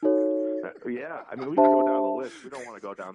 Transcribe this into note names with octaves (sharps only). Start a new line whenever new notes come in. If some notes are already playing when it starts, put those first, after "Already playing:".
D#4 F#4 A4 C#5
D4 G4 C5 E5 A5